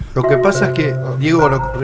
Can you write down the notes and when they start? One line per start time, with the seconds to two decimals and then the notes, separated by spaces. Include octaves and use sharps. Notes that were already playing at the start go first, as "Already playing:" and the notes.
0.23 F#4 E5 C6
0.55 C3 C5
1.39 G#1 C5 A#5